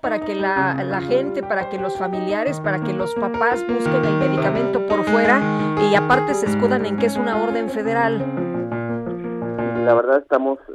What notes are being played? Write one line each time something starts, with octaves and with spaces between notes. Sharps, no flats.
D#4
D#4
G3
C#3
C#3
F4
G3
G3
G4
C5
G4
G4
D#4
D#4
D#3
D#3
A#3
A#4
A#3
A#4
F4
A#3
D#3
D#3
C4
C3
G3
G3
D#4
G#3
G#3
D#3
D#3
G#4
D#3
G#4
G3
G#2
G3
G#2
C#4
G#3
F4
C#4
C4
C#3
C#3
C4
F3
A#2
A#2
A#3
F3
A#3
A#2
A#2
F4